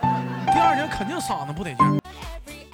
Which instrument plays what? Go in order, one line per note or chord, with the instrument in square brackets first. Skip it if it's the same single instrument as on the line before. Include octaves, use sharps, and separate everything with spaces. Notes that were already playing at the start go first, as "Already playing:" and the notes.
[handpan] C3 F#3 B3 [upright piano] A5
[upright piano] G5
A5
G5
[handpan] D3 G3 B3 D4 [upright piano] C6